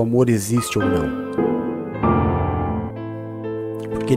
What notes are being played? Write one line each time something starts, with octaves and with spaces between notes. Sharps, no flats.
D#6
A3 C4 G6
E3 A3 B3 G#4
F1 D2 A#2 A#4 D6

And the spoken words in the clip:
amor existe ou não. Porque